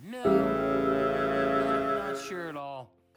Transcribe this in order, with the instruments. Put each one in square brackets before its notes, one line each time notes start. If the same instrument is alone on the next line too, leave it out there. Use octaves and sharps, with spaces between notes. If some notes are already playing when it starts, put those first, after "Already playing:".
[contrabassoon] A1 [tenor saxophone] C#3 [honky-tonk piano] G3 [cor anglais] E5